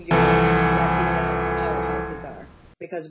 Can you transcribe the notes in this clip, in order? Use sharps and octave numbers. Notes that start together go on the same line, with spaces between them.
C2 E3 F3 A4